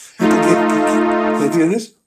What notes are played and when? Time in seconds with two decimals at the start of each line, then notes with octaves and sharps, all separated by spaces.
0.19 A3 D#4 F4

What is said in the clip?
Fíjate que, que- que ¿Se entiendes?